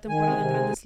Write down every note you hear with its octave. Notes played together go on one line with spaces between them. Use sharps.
D#3 G#5
C3
C3
G#3